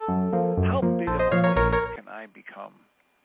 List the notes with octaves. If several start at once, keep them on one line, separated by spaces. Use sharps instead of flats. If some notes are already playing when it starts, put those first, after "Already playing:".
Already playing: A4
F#2
F3 A#3
F#2
F3 A#3
A#1 A4 C5
C5 D#5
A#2 F3 C#5 F5
A#4 C#5
A#1 A#4 C#5
A#4 C#5